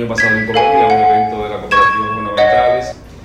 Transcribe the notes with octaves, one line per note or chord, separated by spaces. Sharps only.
G#6 B6
A4 F5 G#5
F#5
C#6 G#6 E7
C#5 D#5 F#5